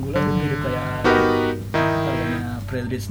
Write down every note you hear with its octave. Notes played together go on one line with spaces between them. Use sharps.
D3
B3 D#4 F#4 G4 A#4 B4
D#3 D#4 E4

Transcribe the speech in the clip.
gue liat dia mirip kayak apa karyanya Friedrich